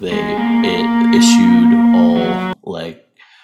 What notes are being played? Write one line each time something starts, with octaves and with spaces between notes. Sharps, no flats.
G#3
A#3
A#3
F#3